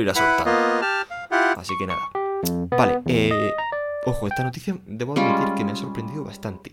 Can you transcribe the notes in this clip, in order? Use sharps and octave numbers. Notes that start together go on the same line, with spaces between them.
E4 B4 F#5 B5
A#3 B3 F4 D#5
G4 A5 F6
F5
E4 F4 G4 F#5
C#6
C#6
G4
F2
B3
E2
D#5
A#5
D5
G5
G3 G#3 C#4 F4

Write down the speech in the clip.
irá soltando. Así que nada. Vale, eh, ojo, esta noticia debo admitir que me ha sorprendido bastante.